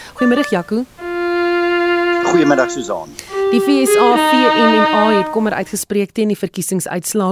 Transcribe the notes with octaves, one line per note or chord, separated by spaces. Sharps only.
D5
F4
G4
G#4
D#4